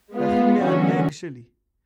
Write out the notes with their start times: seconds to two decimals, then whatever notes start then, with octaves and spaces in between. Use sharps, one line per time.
0.11 G#3 B3 F4
0.59 D3 E3 F#3 C#4 F#4